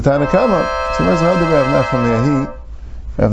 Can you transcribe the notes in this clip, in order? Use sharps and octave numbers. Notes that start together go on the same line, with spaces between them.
C5 D5 E5 G#5 A#5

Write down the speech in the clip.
Tanakama. So Rav Nachum Yahi, Rav